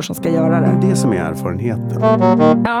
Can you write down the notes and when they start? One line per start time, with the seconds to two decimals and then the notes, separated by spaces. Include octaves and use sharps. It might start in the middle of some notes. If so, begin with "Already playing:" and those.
0.17 C3 G3 C4
1.65 A#2 G3 A#3
2.02 A3
2.20 F#3
2.39 D#3